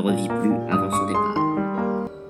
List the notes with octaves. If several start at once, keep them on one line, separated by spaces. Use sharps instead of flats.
A#2
A#3
A#2
G2 D#6
G2 C#6
G#3 C6
D#3 C6
G3
A#3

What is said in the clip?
revis plus avant son départ.